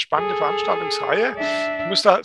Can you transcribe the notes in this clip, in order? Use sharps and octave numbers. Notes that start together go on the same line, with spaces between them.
G#4 A4
D4 E5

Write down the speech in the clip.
spannende Veranstaltungsreihe. Ich muss da